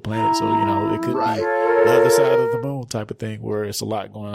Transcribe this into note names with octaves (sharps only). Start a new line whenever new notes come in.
E4 A#5
A5
F4 A4 C#5
A#4